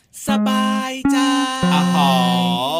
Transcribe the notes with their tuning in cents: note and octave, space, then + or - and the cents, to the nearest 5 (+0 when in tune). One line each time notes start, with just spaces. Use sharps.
G#3 +20
C#4 +10
F3 +45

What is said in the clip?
สบายใจอ๋อ